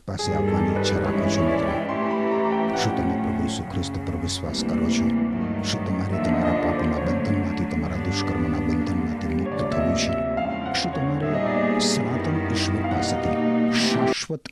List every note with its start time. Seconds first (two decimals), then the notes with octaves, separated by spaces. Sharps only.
0.19 G2 D#3 G3 G#4
0.48 A4
0.76 B4
1.04 G2 E3 G#3 C#4 E4 C#5
1.26 C#5
1.38 C#5
1.46 D5
1.68 G5
1.89 E3 A3 C#4 E4 G4 C6
2.11 B5
2.31 A#5
2.52 G5
2.69 G5
2.73 A2 F3 A3 C#4 F#5
3.59 F#2 C#3 F#3
4.43 D2 C3 E3 G3 A#3
5.28 G2 D#3 F#3 A3
6.13 D#2 D3 F3 E5
6.34 D#5
6.45 D#5
6.56 D5
6.77 C5
6.98 D3 F#3 A3 C#5
7.83 G2 D3 F#3 B3 D4
8.68 G2 D3 G3 A#3
9.46 C#5
9.52 D2 C3 F3 A#3 D5
9.72 E5
9.80 D#5
10.09 E5
10.37 E2 C#3 F3 G#3 C4 F5
10.66 F#5
10.93 C#5
11.22 A#2 G3 B3 D#4 G#4 E5
11.34 D#5
11.46 D5
11.56 D#5
12.07 F#2 D#3 G3 B3 E4
12.84 F5
12.91 B2 G3 A#3 D#4 F#5
13.77 E3 A3 C4 E4 G4
13.95 G5